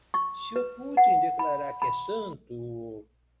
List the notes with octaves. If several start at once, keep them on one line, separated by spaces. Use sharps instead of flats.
C#6
B4
F#5
B5
B5